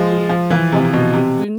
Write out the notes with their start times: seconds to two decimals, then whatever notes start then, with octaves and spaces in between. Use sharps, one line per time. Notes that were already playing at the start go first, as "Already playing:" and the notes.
Already playing: F3 G#3
0.29 F3
0.50 E3
0.72 C3
0.85 C3
0.93 B2
1.13 C3